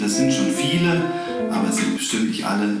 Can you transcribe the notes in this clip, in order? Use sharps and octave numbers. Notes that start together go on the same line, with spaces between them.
C4 E4
F4
F4
B3
A3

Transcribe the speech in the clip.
Das sind schon viele, aber es sind bestimmt nicht alle.